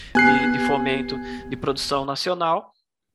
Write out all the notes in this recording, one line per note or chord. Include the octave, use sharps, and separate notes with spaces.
B3 G4 G#5 F#6 C7